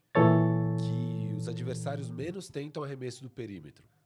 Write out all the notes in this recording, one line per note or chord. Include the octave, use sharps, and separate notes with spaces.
A#2 E3 A4 C#5 A6